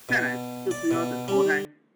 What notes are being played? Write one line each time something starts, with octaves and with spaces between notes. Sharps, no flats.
B2
D5
B2
G3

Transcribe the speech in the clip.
再来就是要等投胎